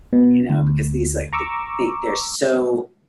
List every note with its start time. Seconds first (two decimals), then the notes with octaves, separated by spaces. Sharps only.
0.13 B2
0.50 D2
1.33 A#5 C#6 D6 E6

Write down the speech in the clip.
You know, because these like they, they're so